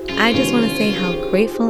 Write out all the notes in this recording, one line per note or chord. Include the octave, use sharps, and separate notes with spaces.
F#2 F4
E1 C#2 D#3 C#4 D7